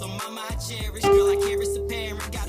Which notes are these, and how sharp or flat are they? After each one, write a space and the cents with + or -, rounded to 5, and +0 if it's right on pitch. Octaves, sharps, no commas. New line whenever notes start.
G4 +35